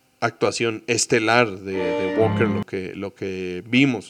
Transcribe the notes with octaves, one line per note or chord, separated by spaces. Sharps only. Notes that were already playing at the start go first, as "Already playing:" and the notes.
D4 A#4
G#2 F3